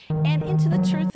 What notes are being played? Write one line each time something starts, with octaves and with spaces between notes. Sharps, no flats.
D#3
D#3
F#3